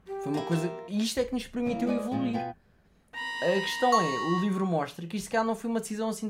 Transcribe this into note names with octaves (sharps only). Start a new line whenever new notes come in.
G4
A#3 E4
F4 E5
C#3 E3 A#3
G#3 B4 C5 D5 D#5 G#5
A#2 F3 G#3
B2 B3 F4 B4 G5 G#5
A#5 B5
C#6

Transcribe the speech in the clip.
Foi uma coisa. E isto é que nos permitiu evoluir. A questão é, o livro mostra que isto se calhar não foi uma decisão assim